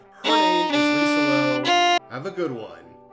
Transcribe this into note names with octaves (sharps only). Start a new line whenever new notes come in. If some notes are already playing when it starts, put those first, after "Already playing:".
D#4
D4
F4